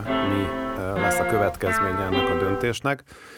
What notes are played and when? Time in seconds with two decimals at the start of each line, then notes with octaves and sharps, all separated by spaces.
0.05 A2 C3 A3
0.96 F3 A#3
1.66 A3
2.12 B3 C4 G4